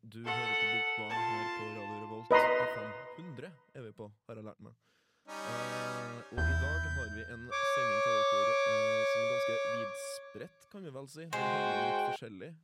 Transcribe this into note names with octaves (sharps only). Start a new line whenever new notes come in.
A4 F#5
F4 A5
B4 D#5 A#5 C6
G3 C#4 D#4
E2 E4 G6
C#5 D6
G#3 F#4 C5 G5